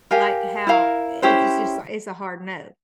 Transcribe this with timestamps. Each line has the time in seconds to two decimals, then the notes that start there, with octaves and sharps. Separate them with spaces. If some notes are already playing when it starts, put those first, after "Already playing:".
0.11 G4 A#4 F5 G#5
0.67 E4 A#4 F5 A#5
1.22 C#4 E4 G4 C5